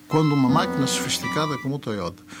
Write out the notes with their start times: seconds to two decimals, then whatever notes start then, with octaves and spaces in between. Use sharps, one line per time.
0.11 C6 E6
0.48 F2 F#3 B3
1.23 B5 D6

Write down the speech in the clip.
Quando uma máquina sofisticada como o Toyota